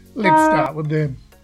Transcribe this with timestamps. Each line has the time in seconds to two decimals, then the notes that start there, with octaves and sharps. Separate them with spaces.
0.24 D#4